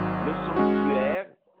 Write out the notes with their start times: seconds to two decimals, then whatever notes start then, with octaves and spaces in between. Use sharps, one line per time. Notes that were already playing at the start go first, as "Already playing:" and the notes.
Already playing: G#1 G#2 F#3
0.56 G#3 C#4 F#4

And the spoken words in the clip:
le sanctuaire